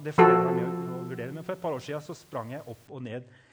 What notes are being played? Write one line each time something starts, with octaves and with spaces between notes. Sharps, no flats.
F3 F#4 A4